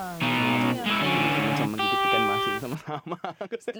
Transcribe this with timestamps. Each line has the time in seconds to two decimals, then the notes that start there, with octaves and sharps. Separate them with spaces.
0.21 B2 D#4
0.86 G#3 E4
1.02 D3 C#4
1.79 G4